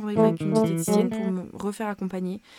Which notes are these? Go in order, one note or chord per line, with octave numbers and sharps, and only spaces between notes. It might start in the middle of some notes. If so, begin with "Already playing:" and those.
E3 A3
D#3
A3
E3
F#3 G#3
A3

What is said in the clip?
rendez-vous avec une diététicienne pour me refaire accompagner.